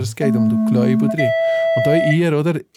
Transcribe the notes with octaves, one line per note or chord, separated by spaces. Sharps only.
A3
E5